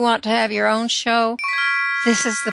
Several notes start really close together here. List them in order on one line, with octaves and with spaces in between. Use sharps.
D7 C#6 B6 G#6 F6